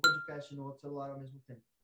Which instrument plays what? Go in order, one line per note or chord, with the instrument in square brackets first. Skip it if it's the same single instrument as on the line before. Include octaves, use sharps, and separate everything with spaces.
[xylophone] F6